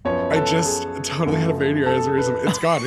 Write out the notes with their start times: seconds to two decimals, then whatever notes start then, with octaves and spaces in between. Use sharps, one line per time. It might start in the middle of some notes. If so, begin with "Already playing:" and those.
0.05 F#2 F3 B3 C#5
0.30 B4
0.36 A4
0.65 G#4
1.26 F#2 F3 A3
1.86 A4
2.18 B4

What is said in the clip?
I just totally had a mania as a reason. It's gone.